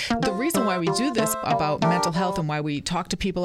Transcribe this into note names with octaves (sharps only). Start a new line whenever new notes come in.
A#3
C4 F4
G3 C5 E5
G3 F4
A3 C5 E5
G3 A#3
A3 D4 G4 A#4
G3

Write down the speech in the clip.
The reason why we do this about mental health and why we talk to people